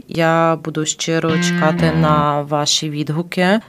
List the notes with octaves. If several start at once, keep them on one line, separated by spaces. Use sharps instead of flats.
F3
E2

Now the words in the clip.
Я буду щиро чекати на ваші відгуки.